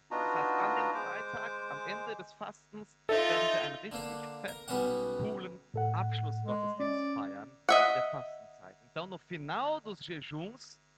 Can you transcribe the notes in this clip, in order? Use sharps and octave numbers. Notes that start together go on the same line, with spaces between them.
B3 D4 D#4 F4 F#4 A#5
G#3 C5 D6
D#4 F4 A4 E5
D3 A#3 D4
A#4
B1 G3 B3 C#4 F#4 F#5
A2 A4 F#5
G#3
C#4 D5
D#5 E5 F#5